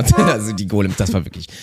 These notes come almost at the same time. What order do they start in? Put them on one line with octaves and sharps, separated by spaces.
F4 C#5 D5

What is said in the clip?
Ja, also die Golem, das war wirklich,